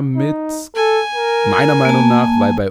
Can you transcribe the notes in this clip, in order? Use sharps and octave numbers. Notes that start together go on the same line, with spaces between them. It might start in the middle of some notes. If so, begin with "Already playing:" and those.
D#4
A4 G#5
A#4
A#3 A5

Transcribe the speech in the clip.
mit, meiner Meinung nach, weil bei